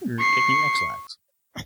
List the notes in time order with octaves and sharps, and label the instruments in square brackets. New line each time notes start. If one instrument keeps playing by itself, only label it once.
[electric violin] C#6 C7